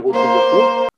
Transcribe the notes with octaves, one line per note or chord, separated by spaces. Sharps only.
A#3 C5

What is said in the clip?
retrouvent leur compte.